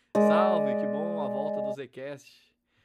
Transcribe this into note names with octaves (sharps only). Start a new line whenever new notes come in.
G#3 D5